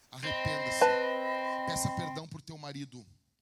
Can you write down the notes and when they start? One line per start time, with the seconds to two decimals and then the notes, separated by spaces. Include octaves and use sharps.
0.24 C4 D#5 B5
0.81 B4 A5